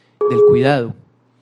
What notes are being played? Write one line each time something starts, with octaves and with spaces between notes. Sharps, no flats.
G#4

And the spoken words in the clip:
del cuidado.